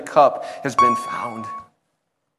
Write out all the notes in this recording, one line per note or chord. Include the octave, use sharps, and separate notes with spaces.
C#6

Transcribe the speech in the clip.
cup has been found.